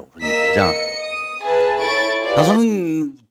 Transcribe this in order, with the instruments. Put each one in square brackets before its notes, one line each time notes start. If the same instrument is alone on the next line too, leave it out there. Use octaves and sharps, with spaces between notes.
[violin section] A#3 A#4 D#5 E6 B6
D#5 C#7
D#6
G#4 B4 E5 G#5 A5
E4 A4 C#5 C#6 A6 D7
E4 F4 G4 G#4 B4 D5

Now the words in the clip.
我说你别这样。我说，他说那